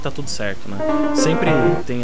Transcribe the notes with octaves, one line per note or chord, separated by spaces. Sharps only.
D#4
D4
D4
C4
A#3
D#3
F3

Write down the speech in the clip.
tá tudo certo, né? Sempre tem